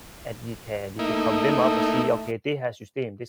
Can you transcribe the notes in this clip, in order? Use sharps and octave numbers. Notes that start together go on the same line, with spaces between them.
A3 A#3 D#4 E4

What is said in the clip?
at vi kan, vi kan koble dem op og sige, okay, det her system, det